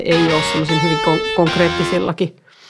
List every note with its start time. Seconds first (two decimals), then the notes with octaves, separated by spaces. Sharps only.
0.12 B3 G#4
0.30 A#4 C#5
0.69 A4
1.47 F4 G5